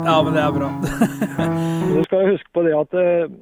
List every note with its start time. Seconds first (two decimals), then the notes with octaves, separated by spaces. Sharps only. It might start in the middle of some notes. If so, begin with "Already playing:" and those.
Already playing: E3
0.10 C#3
0.21 C#3
0.32 D#3
0.42 C#3
0.53 C#3
1.38 E3
1.81 F#3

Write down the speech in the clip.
Ja, men det er bra. Men du skal huske på det at eh,